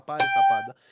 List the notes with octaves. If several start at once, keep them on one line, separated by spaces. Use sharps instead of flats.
G5